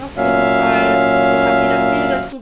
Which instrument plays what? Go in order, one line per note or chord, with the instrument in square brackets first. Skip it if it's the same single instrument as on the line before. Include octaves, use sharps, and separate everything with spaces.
[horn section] A#2 F#3 C#4 E5 F5